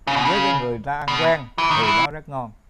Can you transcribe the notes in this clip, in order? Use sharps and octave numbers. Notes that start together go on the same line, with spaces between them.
C#3
B2
C#3
B2
E3
D#3
E3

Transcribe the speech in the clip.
với cái người ta ăn quen thì nó rất ngon